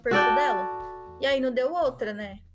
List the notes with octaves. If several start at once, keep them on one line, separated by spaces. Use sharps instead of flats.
F#4 A4 D5 G5